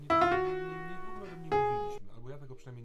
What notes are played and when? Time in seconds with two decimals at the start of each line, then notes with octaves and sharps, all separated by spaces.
0.10 E4
0.21 F4
0.32 F#4
1.52 G#4